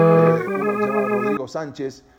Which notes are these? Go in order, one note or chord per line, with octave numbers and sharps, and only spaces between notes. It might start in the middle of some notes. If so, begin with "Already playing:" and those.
Already playing: E3 G#3 G#4
G4
F#4
G3 G4
G#3 G#4